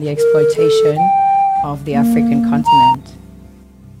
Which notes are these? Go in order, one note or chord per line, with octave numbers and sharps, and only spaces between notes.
A#4
A4
G5
A#3
A#5